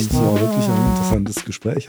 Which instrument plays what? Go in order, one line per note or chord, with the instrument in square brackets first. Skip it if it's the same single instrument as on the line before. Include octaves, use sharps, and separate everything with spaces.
[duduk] D#3
G#3
A3
G#3
F#3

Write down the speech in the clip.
Es war wirklich ein interessantes Gespräch.